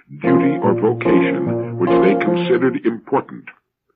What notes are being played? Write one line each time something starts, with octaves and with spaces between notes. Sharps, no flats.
F3 A#3 C#4 F4
A#2
F3 A#3 C#4 F4
A#2
F3 A#3 C#4 F4
F3